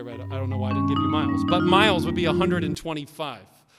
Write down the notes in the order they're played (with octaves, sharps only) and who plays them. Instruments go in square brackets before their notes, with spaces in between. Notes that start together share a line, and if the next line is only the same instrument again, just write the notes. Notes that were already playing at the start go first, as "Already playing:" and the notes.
Already playing: [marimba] C#4
G2
G2
G#3
D#3 C#4
F2
D#4
A#3
C#4
G3
D#3 D#4
F4
F2 D#4
A#3
G3
F3 F4
G#2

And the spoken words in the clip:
read. I don't know why I didn't give you miles, but miles would be 125